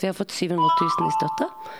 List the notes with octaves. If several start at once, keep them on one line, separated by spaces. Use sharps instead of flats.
B5
E6
D6
C6
A5